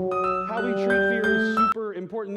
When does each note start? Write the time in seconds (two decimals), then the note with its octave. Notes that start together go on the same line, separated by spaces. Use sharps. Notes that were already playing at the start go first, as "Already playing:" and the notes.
Already playing: F#3
0.11 D#6
0.24 E6
0.56 G3 F#6
0.90 G6
1.23 A3 G6
1.57 E6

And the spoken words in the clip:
How we treat fear is super important.